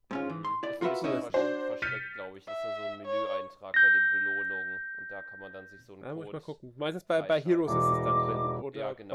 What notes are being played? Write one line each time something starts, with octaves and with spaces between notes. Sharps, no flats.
G#2 C#4 F4
E3
C6
E4 D5
F4 F#4 A#4 B4 E5 F#5
C#4 D#4 E4 D#5
D4 F#4 C5
F6 G6 A6 B6 C#7 D#7
E5
C#5
G6 A#6
E1 E3 D#5 D6